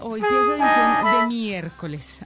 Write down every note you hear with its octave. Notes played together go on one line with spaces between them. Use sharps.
G#4
G3 D4 D#4 D#5 G#5
A4 E5 B5